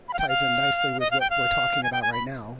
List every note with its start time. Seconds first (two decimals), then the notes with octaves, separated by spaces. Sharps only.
0.09 B5
0.13 F5
0.19 G5
0.29 F5
1.00 D#5
1.11 F5
1.20 G5
1.30 F5
1.83 G#5
1.92 G5
2.02 G#5
2.12 B5